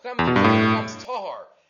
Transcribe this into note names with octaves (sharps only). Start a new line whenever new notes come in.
E2
B2
G2
A2